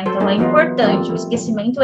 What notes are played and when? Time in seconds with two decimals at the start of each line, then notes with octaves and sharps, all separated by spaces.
0.06 F#3 A4 C5
0.20 A#3 D4 D#4 G#4
0.38 E3 F#3 B3 D#4 F4
0.82 F3 G3 A#3 C4 A4
1.09 A3